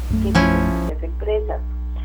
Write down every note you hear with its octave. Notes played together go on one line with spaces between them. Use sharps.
F#2 A3
F3 C#4 E4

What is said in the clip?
que viven muchas empresas.